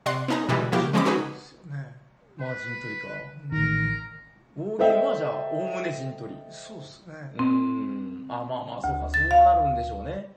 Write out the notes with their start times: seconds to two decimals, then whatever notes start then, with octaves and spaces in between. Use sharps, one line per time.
0.06 C3 D5 F#5 C6
0.28 B3 C#4 D#4 G#5 A#5
0.49 B2 E3 G3 G#3
0.72 F3 G#3 A#3 E4 F#4 G4
0.93 F3 G#3 C4 C#4 B5 D6
1.05 D#4 F#4 G#4 B4
2.41 B4
3.52 A1 D#3 A#4
4.79 A4 C5 D#5 E5 G5
7.39 C4
8.84 D2
9.14 A6
9.31 F5